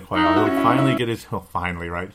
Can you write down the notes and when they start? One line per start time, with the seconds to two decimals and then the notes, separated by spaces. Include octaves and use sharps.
0.15 D#4
0.26 E4
0.36 F#4
0.47 C#4 F#4
0.57 E4
0.68 D#4
0.78 E4